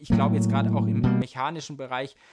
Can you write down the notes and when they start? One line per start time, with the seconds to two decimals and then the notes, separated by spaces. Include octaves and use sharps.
0.10 A2 F#3 A#3
1.03 B2 G3 A#3